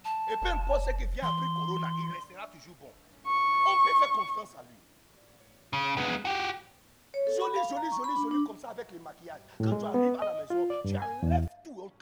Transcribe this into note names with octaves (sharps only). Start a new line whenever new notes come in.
A5
F1
E3 C6
C#6
C#3
G#3 B3
F#4 G4
C#5
A4
B5
F5
A#5
C#6
B5
D4
D4
A2
G#3
B3
D#5
F4
D5
G2
G#5
E2